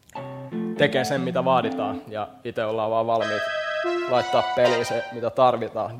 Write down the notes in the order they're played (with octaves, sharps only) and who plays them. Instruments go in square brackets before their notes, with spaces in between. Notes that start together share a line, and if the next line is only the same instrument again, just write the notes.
[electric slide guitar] C3 C#5 A5
F3 A3
F#2 A2 F3 F#3 A4
A3 G#4 F#5
F3
C4 D4 A4 F5 G5
[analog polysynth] D#5 E5 G6 G#6
F4 E5
F#5 B5
C5 D#5 F5 G5 A#5 B5
G5